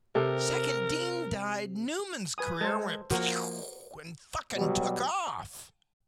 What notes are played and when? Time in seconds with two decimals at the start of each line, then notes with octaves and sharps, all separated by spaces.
0.15 C3 A4 A#4 G5
2.38 B4 G#5 D#6
2.61 G#3 A4 C5
3.11 F3 A#3 F#4 A#4
4.56 B2 F#3 G3